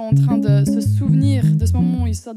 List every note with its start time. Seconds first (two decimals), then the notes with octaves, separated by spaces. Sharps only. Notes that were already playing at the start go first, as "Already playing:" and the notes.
0.12 C#3
0.30 G#3 C#4
0.48 C#3
0.67 G#3 C#4
0.85 G#2
1.05 D#3 G#3
1.23 G#2
1.42 D#3 G#3
1.61 F2
1.79 F3 C#4
1.98 F2